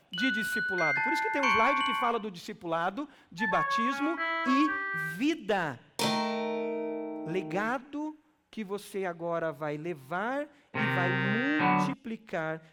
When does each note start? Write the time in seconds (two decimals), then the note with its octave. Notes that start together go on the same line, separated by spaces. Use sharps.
0.13 F#6 F#7
0.52 F#6
0.78 G6 C7
0.96 A5 A6
1.43 A#5 C6 C#6 G6 C#7 D7
1.81 F#7
3.40 A5
3.52 C#5
3.67 C#5
3.91 C#4
4.18 E4
4.46 C#5
4.67 G4
5.99 D#3 A3 A#4
10.75 C3 D#3
11.59 D3 F#3 B3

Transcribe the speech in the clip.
de discipulado. Por isso que tem um slide que fala do discipulado, de batismo e vida. Legado que você agora vai levar e vai multiplicar